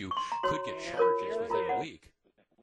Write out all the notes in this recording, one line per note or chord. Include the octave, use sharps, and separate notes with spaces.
C#6
C6
A#5
F#4 C#5 C6
F4 A#4 C#5
F4 A#4 C#5 A#5
F#5